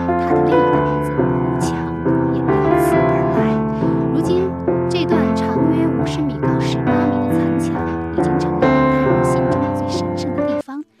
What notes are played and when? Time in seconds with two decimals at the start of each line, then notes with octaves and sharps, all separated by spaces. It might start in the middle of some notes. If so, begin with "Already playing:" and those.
Already playing: F2
0.08 F4
0.30 D3 F3 A4
0.52 B4
0.73 D2
1.18 C3 F3
1.61 E2
2.05 C3 E3
2.48 D2 G4
2.65 E4
2.71 F4
2.92 C3 E3 E4
3.37 D2 A3
3.81 C3 E3
4.24 F2
4.68 C3 F3
5.12 F2 A3
5.55 C3 E3
5.99 D2
6.43 C3 E3
6.87 G2 B3
7.30 E3
7.75 E2
8.18 D3 F3
8.62 D2 C4
9.06 C3 F3
9.50 G2
9.94 F3
10.38 D4